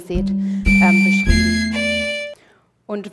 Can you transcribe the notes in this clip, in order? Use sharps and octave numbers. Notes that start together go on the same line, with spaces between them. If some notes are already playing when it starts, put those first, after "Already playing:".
G3
G3 D7
E2 A3 G#6 C7
D5